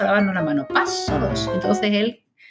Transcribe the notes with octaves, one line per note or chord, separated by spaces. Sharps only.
C#7
D#5
F4
F#4
C2
A2
C5
F#4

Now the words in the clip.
a lavarnos las manos, paso dos. Y entonces él